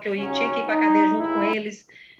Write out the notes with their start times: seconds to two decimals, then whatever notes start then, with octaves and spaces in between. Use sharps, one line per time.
0.18 D#2 C#3 F#3 C#4
0.68 D#4
1.17 D#2 D#3 G#3 E4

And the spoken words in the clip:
que eu tinha que ir para a cadeia junto com eles.